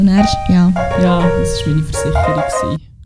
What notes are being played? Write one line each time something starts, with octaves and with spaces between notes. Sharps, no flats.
D#5 G5
C#5 F5
A#4 C#5
C5
A#4 C#5
A#4 C#5
F5
C5 D#5
C#5 F5
C5 D#5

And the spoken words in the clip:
Und er, ja, Ja, das war meine Versicherung. Gewesen.